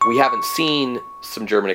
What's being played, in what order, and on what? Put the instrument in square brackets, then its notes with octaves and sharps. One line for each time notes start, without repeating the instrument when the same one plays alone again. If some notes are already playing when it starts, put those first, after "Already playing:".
[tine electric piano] C#6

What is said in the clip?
we haven't seen some German